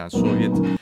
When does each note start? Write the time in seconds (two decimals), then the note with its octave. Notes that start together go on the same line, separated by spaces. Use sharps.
0.13 A#2 F#3 B3 D#4
0.52 D#3 F#3 C#4